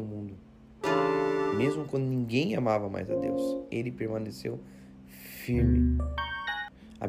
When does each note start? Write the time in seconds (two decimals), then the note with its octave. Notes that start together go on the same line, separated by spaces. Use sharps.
0.84 C#3 E3 D4 F4 G4 A4
3.08 A#3 C#4 F4 C5
5.54 D2 B2
6.00 D5
6.18 A#5 C#6 G6
6.47 G#5 F#6 A#6